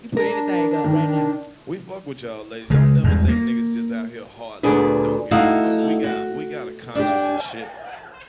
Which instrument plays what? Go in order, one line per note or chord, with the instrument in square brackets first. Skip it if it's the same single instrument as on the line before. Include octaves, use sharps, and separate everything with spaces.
[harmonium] D4 [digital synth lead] A#4
[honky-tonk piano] D#3
[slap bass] C#3 G#3
E2 G3 G#3
A#3
[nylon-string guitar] D2 A#2 B3 D4 G#4 B4
A3 D#4 E4 F#4 F5 F#5
F#4
D4 G4